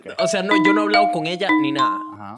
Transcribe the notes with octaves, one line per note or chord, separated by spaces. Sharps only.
E5
D#4
D#4
F5
D#4
C6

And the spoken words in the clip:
O sea, no, yo no he hablado con ella ni nada. Ajá.